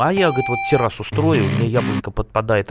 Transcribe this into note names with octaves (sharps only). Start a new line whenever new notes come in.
G5
G#2
C#2 G3
C2 C3